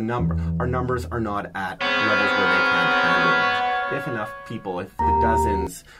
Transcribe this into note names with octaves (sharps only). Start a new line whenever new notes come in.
E2
G#2 B3 C4 C#5 F6 G6
D#2 A#3 G4 A#5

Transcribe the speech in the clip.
number, our numbers are not at levels where they can't handle it. If enough people, if the dozens